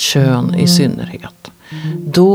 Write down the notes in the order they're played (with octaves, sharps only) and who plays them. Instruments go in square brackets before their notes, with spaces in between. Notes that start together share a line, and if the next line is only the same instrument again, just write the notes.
[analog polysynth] C#3
D#3
F3
D#3
D#3
F3